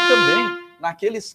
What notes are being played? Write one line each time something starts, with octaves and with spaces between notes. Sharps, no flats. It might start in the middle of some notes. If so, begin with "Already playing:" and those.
Already playing: F4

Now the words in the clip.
também naqueles